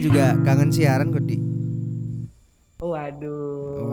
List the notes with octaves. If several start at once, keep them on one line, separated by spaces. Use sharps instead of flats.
A#2 C#3 E3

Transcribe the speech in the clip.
juga kangen siaran kok di. Waduh.